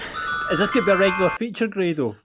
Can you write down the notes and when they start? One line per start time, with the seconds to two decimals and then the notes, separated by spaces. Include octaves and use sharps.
0.14 D#6 E6 F#6
0.28 D6 F#6
0.52 D6 F6 A6
0.72 C6 C7
0.88 F#6 G6 A6 D7 E7
1.04 A5 C#6 C7 D#7